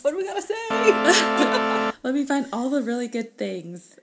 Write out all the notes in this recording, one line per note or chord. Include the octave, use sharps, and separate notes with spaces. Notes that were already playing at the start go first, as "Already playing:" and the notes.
A3 C4 A4 D5 E5 F5